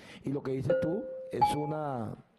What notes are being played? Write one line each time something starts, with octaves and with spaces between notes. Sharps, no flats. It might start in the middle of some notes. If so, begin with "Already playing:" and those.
C5
G#5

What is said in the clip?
Y lo que dices tú es una